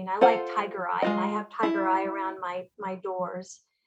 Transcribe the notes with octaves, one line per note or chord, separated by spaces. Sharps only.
F4 A4 C5 F#5
G#3 F4 D#5
E4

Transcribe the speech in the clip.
And I like tiger eye, and I have tiger eye around my my doors.